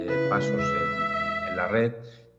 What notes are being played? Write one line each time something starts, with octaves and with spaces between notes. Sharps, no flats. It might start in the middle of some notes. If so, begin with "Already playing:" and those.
Already playing: E4
C#3 B4
C#3
G#3
E2 E5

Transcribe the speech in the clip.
pasos en, la red,